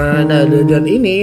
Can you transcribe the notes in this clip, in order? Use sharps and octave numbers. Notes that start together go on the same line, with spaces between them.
D#3 D#4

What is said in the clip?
nah da- dan ini